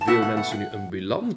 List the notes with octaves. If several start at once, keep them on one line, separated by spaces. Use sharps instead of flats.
A5
B2 A3 E4 F#5
F#5
F#5
F#5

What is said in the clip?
veel mensen nu een bilan